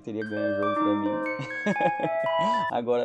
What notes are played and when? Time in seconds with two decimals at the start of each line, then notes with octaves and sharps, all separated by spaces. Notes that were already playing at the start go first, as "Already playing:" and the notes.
0.22 G6
0.37 D5
0.63 D6
0.76 D#4
1.06 C5
1.26 C#7
1.51 G#6
1.76 G#5
2.04 E5
2.26 B5
2.54 A6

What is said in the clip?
teria ganho o jogo para mim. agora